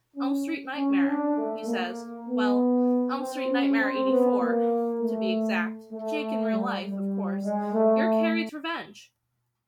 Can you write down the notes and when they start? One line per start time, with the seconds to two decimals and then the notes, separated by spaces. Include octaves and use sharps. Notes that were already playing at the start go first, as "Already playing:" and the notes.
0.16 C#4
0.76 C#4
1.07 D4
1.37 A3
1.67 A#3
2.28 B3
3.19 C4
3.49 C#4
3.80 C4
4.10 B3
4.40 A#3
5.01 A3
5.92 A3
6.53 G3
6.83 G3
7.43 G#3
7.74 A3